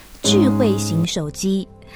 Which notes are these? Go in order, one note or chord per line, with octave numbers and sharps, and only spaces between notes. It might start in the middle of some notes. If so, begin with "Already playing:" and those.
G#2 G#3 C#4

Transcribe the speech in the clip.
智慧型手机，